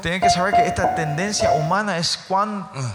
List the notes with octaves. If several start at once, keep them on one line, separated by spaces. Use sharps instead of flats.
F5
F5
F#5
E5
F5